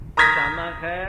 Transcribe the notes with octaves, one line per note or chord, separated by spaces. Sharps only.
A#5 D#6 F6 G#6 A#6 B6